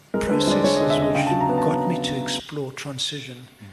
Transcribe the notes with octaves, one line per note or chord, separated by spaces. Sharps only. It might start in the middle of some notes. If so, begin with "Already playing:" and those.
G#3 A#4
B4
D3
C5
G#3 D5
G#3 C#5
D#5
D3
E5
D3 D#5
C#3 G5
A5
F#3
A#5
B3
A5